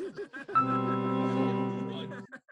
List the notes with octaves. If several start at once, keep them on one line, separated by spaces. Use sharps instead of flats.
B2 G3 C4 E6